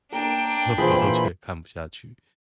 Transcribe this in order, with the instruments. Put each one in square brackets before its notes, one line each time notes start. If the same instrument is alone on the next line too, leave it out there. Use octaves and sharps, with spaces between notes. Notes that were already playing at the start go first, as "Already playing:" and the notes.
[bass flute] A#3 [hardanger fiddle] D4 G5 [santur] A#4
[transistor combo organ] A#2 E3 B5 [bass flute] F4 [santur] G#4 C5